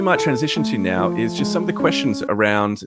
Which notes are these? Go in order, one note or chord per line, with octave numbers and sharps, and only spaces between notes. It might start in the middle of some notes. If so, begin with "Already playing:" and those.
Already playing: E4
A4
A3
F3
G#3
C#4